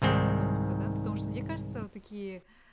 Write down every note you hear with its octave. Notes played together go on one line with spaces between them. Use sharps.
C2 G#2 D#3 C4